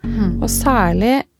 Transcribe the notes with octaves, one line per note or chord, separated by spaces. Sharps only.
F#1